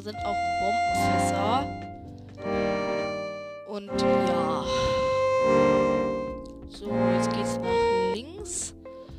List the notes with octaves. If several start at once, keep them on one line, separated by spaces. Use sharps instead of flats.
F5
G2 F3 C4
G2 D#3 G3 A#3 D5
A#2 G3 C4 C5
C5
D#2 D3 G3 A#3
A#2 F3 G#3 C5
A#4